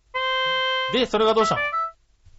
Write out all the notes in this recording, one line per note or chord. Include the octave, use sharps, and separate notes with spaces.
C5
E5
D5
E5